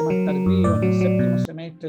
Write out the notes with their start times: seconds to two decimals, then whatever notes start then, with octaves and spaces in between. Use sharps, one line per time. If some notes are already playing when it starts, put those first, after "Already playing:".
Already playing: A#4
0.10 F#3
0.29 F#3
0.46 F#2
0.64 A2 D5
0.82 F#3
1.01 F#3
1.19 B2